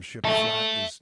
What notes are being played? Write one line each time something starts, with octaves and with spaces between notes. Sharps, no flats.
E5 A5